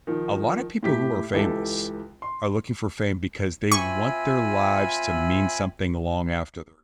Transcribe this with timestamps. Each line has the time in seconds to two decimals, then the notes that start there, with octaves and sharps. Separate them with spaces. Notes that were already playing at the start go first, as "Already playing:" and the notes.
0.07 D#3 F3
0.83 A2 G4 B6
1.33 C#2 E3 G4 A4
2.22 C6
3.72 C4 F4 E5 G#5 B5 C#6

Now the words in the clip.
A lot of people who are famous are looking for fame because they want their lives to mean something long after they're